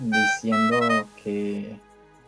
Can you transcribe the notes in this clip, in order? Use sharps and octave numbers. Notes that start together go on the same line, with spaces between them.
G5
E5
D#5
E5
D#5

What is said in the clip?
diciendo que